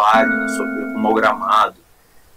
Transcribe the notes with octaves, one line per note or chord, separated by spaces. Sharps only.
A3 A#3 C4 F6 F#6 C#7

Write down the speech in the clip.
Allianz, rumo ao gramado.